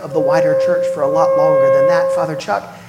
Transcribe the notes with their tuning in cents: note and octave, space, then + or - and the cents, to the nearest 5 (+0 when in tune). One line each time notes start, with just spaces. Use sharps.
C5 +25
C5 +45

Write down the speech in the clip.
of the wider church for a lot longer than that, Father Chuck